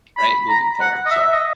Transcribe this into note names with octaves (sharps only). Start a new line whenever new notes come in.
B5
A#5
F#5
D#5
E5
E5
D#5